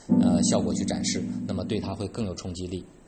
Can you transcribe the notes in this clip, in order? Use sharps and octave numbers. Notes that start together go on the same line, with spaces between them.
A2 F3 G3 A#3 B3 D4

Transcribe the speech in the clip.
呃效果去展示，那么对他会更有冲击力。